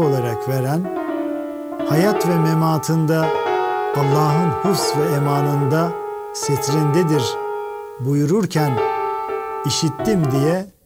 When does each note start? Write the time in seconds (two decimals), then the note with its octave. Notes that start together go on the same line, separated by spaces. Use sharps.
0.01 F#4 G#4
0.84 E4 F#4
0.96 D#4 F4
1.08 D4 E4
1.72 F4
1.79 D4 E4
1.91 E4 F#4
2.03 F#4 G#4
2.15 G4 A4
3.22 G#4 A#4
3.34 G#4 A#4
3.46 F#4 G#4
3.94 A4
4.02 G#4
4.11 G4 A4
4.29 G4 A4
4.65 F4 G4
4.79 A#4
4.82 G4 A4
5.00 A4
5.12 A#4
5.25 G4 A4
5.35 F#4
5.44 G4
5.54 G#4
5.62 A4
5.71 G#4 A#4
6.42 A4
6.56 G#4
6.69 G4 A4
7.14 G#4 A#4
8.57 A4
8.67 G#4
8.77 G4 A4
9.28 G4 A4
9.99 E4 F#4
10.23 F4 G4
10.35 F4 G4